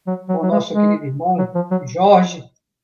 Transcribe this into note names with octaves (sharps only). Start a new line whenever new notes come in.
F#3
F#3
F#3
G#3
G#3
F#3
F3
F#3